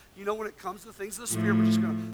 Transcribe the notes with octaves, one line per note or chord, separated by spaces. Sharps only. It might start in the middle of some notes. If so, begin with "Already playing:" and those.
A2 F3 A3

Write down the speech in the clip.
You know, when it comes to the things of the Spirit, we're just going to